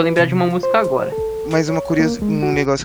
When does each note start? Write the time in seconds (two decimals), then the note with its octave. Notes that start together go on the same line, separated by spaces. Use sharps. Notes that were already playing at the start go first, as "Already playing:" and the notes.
0.03 B4
0.19 C3
0.48 F4
0.63 C5
1.12 A4
1.69 C#5
2.00 A#3
2.22 G#3
2.43 F#4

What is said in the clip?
lembrar de uma música agora. Mas uma curiosi... um negócio